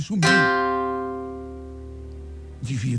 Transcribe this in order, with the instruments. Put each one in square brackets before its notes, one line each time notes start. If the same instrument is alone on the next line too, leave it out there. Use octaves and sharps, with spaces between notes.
[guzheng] C4 F4 G4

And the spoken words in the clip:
sumiu. Devia